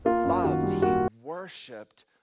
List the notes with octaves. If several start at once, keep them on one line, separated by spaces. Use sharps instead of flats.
A#3 F4
F#2
D#3 F#4
G3
A#3 F#4